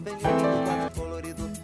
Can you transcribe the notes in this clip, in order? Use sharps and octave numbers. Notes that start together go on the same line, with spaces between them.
E3 A3 C4 G5
D5
G#5